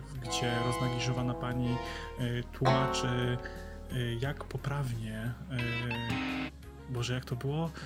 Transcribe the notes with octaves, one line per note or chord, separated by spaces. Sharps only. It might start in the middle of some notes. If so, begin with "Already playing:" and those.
E3 E5 F#5 C6
F4 A#4
F#3 A3 C4 F#4
E4
A5 A#5
D3 C4 D#4